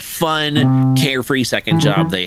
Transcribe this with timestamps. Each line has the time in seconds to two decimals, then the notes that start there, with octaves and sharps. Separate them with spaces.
0.57 B2
0.63 C3
1.71 E3
1.82 D3
1.97 E3